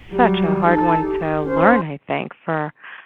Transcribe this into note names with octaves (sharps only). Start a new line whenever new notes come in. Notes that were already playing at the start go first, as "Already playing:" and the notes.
F#3 G3
D#4 A4
G4
C#4 C5